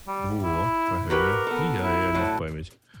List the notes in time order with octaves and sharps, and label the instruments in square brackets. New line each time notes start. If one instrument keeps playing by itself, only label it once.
[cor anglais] G3
E4
[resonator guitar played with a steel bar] F#4 G4 B4 [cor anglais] A#4
[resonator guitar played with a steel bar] B3 A4
[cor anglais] E4
[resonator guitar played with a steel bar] A2 F#3